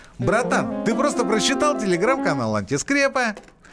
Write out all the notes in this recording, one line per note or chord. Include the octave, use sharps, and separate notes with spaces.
G3
G#3
F3 A#3
G3 C4
A#3
G#3 C#4
A#3 E4
C4 F4
F4
G4
E5
C#5
E4
C#4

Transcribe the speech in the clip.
Братан, ты просто прочитал телеграм-канал Антискрепа,